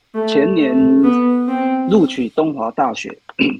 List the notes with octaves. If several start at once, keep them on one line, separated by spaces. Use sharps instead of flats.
A3
A3
B3
C4